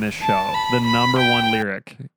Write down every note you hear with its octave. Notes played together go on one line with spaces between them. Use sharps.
A5
B5
B5
G5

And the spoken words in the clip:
this show, the number one lyric